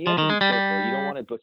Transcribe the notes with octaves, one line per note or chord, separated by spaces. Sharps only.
F3
D#3
G#3
G3
G3